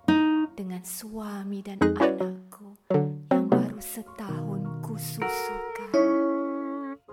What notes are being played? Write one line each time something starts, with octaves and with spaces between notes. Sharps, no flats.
D#4
F2 G#3 D#4 G#4 F#6 A#6
C#4 E4 F#4 B4 C#5 D5
F#3
D3 F#3
F#3 C4
C3 F#3 A3 B3 D#4
B2 D#3
F#4 A4 A#4 E6
C#4 D#4 E4 C#5